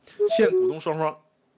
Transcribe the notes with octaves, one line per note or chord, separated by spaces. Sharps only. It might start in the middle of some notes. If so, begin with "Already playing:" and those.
G#4
E5
A#4
F#4